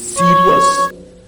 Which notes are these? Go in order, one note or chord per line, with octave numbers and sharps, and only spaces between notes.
C#5